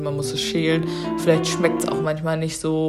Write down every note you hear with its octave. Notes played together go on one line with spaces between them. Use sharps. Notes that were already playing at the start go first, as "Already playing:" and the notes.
Already playing: G4
A#2
B3
A3
E3
E3 F4
D4
A3 E4
E3 F4
E3 F#4
D4 F4
A#3 E4
F4
F3
G4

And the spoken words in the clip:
man muss es schälen. Vielleicht schmeckt es auch manchmal nicht so.